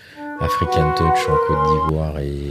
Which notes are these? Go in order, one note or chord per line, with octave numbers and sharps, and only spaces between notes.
D4
B4 C#6
F#4
C6
B4
A#4 C6
C#4
C#4